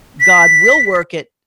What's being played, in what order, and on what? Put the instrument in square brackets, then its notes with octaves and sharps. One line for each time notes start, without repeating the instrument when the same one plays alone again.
[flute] B6